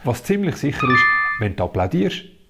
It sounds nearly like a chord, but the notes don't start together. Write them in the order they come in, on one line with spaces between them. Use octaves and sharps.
D#6 D6 A6 C7